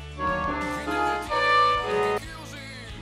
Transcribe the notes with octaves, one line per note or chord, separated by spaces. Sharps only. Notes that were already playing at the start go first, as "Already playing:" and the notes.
D#3 F#3 A#3 D4 C#5
C3 D4
D4 D#4 F4 G#4
D#4 B4 C#5 D5
F#3 G#3 B3 G#4 A4 D#5